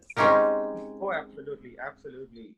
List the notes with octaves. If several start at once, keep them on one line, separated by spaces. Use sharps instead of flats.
G#3 C4 C#4 D#4 G4 A#4